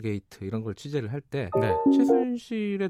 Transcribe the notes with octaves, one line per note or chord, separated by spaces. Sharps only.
G4 C#5 D#5 A5 D#6
A#4 A5
C#4 F#4
F4 A#4 F5 F#5